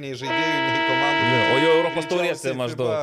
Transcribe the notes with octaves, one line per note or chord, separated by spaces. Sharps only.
E4 A#4